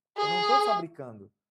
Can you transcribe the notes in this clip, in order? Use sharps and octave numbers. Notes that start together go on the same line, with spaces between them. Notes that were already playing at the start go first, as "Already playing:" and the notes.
G#4